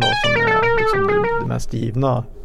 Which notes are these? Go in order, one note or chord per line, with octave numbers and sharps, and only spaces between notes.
G5
G#5
D5
A#4
A4
A#4
A4
G4
G#4
A#4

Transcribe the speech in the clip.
då som är liksom det, det mest givna